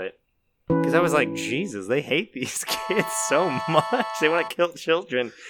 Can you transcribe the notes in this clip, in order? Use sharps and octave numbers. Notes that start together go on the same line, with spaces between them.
E3 C#4 B4
E5 A5 B5 C#6